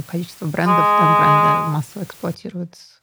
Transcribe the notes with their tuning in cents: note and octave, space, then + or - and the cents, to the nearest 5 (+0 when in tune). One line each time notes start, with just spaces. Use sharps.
G#3 -5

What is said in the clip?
количества брендов, да, бренды массово эксплуатируют